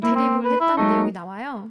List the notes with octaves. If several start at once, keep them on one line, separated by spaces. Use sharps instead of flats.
A#3 E4
C4
B4
E4
F#3 G#3 A3 D#4